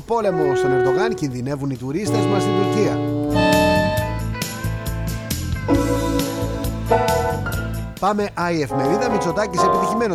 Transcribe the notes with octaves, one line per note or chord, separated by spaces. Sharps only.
F#4
A#2 D3 F#4 G#4
F#3 D#5 A5
D3 C#4 E4 B4
A#4 B4 E5 F#5 A5
F6
C#3 C4 G#4
B3 B4
F#2 F4 G4 D#5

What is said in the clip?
πόλεμο στον Ερντογάν Κινδυνεύουν οι τουρίστες μας στην Τουρκία Πάμε η εφημερίδα. Μητσοτάκης επιτυχημένο